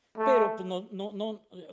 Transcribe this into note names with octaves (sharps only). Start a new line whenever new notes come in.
A3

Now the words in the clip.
pero pues, no, no, no